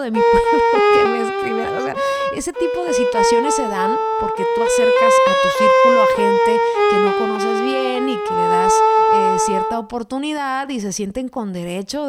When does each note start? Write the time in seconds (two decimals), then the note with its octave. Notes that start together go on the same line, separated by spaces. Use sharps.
0.15 A#4
0.46 A#4
0.75 G#4
1.05 G4
1.96 C#5
2.55 B4
2.86 B4
3.16 A#4
3.46 A4
3.76 A4
4.37 A#4
4.66 B4
4.96 C5
5.26 C#5
5.57 C5
6.17 A#4
6.77 G#4
7.06 G4
7.38 G4
7.97 G#4
8.27 A4